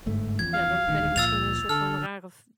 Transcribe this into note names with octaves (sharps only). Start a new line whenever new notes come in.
G1 G#2 A3
E2 C#3 F3 G#6
F5
D#1 D2 D#3
C#2 A#2 F3 E6 A6 F7
D3 A4 F6